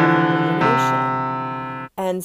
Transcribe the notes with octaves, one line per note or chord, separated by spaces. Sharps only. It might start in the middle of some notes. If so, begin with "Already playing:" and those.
Already playing: D3 E3 F3
C3